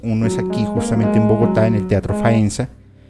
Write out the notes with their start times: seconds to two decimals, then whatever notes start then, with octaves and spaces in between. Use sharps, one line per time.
0.24 F#3
0.50 G#3
0.77 A#3
0.93 F#3
1.03 G#3
1.42 F#3
2.09 G#3